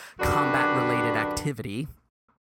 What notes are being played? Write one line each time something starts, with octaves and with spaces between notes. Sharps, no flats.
F#2 D3 D4 F#4 G4 B4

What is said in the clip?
combat related activity.